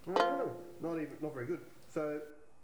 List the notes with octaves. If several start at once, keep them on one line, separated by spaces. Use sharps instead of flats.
F3 F4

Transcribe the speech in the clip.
Mm, not even, not very good. So,